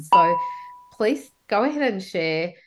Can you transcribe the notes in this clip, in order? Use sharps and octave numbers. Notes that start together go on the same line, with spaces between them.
B5